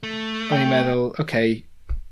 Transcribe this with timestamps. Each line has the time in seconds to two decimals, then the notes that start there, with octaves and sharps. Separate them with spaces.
0.03 A3
0.52 G5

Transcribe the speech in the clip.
O'n i'n meddwl, oce, okay,